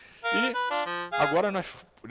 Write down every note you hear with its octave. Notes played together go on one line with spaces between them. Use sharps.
A#4 F5
B4
D4 F4
F3
G#4 F5